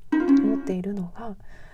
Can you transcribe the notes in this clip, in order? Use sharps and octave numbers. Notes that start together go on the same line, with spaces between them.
D#4
F4
C#4